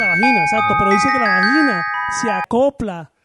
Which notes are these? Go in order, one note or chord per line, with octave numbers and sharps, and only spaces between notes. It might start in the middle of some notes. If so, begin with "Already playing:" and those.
Already playing: G6 C#7
G#5
D#6
G#5 B6
A#6
G6 G#6
G6
G#5 A#6
B5
G#5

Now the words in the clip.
de la vagina, exacto, Ajá. pero dice que la vagina se acopla